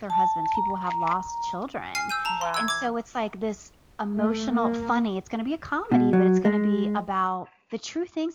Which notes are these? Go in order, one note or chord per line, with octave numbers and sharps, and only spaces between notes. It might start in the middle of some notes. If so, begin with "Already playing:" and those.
A5
A#5
G#5 F6 C7
E6 G6 D#7
A5 A#5
C6
E6 G#6
D6 G#6
A3
A#3
B2
F#3
G#3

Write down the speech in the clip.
their husbands, people have lost children. wow. And so it's like this emotional, funny. It's going to be a comedy, but it's going to be about the true things